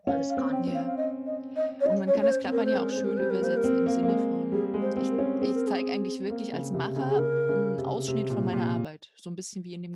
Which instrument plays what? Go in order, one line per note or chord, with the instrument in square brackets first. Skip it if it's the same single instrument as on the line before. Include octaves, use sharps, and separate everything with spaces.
[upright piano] C#4 [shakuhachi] F5
[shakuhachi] F5
[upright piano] C4
[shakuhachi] G5
[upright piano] C4
[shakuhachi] F5
F5
D#5
D#5
D#5
C#5
[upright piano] C#4 [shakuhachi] D#5
[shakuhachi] C#5
[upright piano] C#4
[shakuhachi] C#5
C5
[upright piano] C4
[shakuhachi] A#4
C5
[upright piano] G#3 [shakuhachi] A#4
[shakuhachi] C5
[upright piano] G#3
[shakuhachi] A#4
[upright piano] G3 [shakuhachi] C5
[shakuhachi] A#4
[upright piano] A#3 [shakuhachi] C5
[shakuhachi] A#4
[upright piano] C4
A#3
A#3
G#3
[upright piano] G3 [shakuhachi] G#4
[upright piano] G#3
[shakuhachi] C5
[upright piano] C4
[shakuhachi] A#4
[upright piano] C#4
[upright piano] C4 [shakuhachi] G#4
[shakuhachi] A#4
G#4
[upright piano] A#3
C#3
C3
C#3
[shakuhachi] G#4
[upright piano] C#3 [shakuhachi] A#4
[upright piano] C#3
C3
C3
A#2
A#2